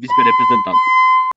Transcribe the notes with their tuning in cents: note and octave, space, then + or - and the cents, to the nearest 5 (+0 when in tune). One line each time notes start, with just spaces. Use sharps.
C6 -40
C6 -30